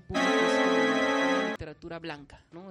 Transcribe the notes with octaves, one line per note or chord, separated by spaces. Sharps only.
A3 C4 C#4 D#5 G#6 B6